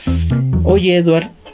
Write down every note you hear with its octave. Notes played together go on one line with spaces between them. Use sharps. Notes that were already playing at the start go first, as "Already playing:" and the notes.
E2 C4
C3 A#3
E2 F#3
G3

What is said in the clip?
Oye, Edward,